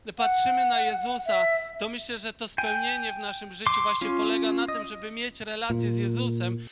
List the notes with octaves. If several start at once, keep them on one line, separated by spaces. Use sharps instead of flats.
F#5
E5
G5 G#5
C6 D6
C#4 F4
D#5
A#2